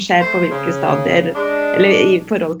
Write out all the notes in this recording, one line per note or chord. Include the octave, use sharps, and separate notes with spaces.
A3 C5
C#3
G#3 D4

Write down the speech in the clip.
skjer på hvilke stadier eller i forhold